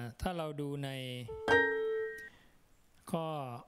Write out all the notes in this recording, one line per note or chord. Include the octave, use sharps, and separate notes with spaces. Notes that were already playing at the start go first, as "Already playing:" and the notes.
A4
C#4 A#4 G6 A#6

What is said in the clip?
ถ้าเราดูในข้อ